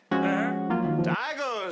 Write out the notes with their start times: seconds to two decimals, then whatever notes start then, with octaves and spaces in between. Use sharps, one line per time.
0.11 F3 G#3 C#4 F#4
0.69 F3 F#3 A#3 F4
0.85 D#3
0.98 F3